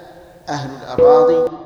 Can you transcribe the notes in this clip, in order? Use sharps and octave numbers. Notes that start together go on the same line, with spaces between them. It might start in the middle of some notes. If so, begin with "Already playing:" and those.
B4